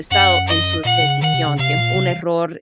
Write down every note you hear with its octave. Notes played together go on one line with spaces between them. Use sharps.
F#2 F#5
D#5
A#2 F#5
C#3
D#3 F#5
C3
C#3
C3 F5
A#2
C3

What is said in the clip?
Estado en su decisión, si es un error